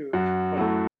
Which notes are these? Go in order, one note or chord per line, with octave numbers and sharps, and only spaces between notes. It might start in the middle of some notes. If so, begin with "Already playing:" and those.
F#2 F#4
F#3 A3 E4